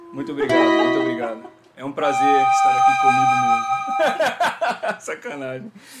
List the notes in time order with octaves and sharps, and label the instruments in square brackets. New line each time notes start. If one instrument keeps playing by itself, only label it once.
[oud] E4 [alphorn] F#4 [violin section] D#5 B5 B6
[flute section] G5 D#6